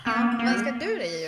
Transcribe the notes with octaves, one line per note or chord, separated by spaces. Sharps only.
B3
A#3
B3
A#3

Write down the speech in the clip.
Ja, vad önskar du dig i